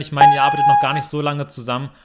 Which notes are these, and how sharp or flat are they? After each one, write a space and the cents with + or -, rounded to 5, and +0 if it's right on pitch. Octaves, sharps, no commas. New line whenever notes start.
G#5 -15